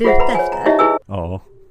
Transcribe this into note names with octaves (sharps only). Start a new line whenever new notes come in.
F4 G#4 C5 E5 F#5
B4 A#5 B5
C#5 G#5
A#5
D#4 E4 G4 C#5 D#5 E5
E4 G#4 B4 G#5 E6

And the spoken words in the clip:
är ute efter. Ja,